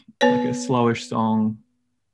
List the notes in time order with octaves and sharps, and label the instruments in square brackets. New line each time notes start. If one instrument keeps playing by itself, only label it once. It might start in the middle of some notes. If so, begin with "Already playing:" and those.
[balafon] B3 B4 C#5